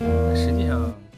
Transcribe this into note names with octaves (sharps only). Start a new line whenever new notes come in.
E2 G#2 A#3